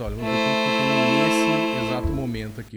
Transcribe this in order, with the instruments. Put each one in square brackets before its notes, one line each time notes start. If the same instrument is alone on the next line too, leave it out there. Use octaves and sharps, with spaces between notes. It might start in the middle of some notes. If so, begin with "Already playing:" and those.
[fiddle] A3 C5 [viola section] E4